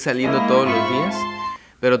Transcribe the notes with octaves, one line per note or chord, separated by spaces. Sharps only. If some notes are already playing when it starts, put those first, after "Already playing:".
G#3 A#3 E4 D#5
G#2 C4 F4 E5 B5 C#6
A5 C6